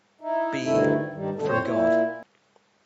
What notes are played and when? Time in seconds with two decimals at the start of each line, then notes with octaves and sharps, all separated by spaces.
0.21 D#4 E4
0.62 D2 G2 D#3 A3 E4
1.14 G2 D#3 G3
1.35 G2 B2 D3 A3
1.47 F#2 A#2 C4 C5 C#5
1.61 A#2 E4